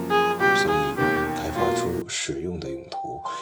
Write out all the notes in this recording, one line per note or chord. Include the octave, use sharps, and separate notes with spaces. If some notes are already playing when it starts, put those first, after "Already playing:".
Already playing: F#2 C#3 F3 A#3
G#4
C#2 B2 G3 G4
G#4
E1 D#2 D#3 G4
B1 B2 F#3 A#3 F4